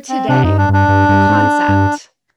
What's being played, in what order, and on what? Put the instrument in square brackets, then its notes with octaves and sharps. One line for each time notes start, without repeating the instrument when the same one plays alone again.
[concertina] C4
[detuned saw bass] C3 [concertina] D4
[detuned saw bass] F2 [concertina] D#4
[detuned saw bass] G2
[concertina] D4
[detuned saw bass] G2 [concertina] D4
[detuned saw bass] G2
G2
G#2
G2